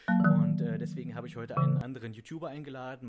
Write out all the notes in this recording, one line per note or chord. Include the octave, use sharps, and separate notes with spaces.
F#3 A#3
E3
D#3 F#3
C#3 E3